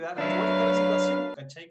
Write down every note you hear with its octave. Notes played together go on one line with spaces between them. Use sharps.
F#3 D4 A#4 B4 C#5 E5 F5